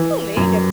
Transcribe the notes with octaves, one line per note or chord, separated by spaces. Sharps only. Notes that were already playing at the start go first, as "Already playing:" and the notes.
Already playing: E3
F#2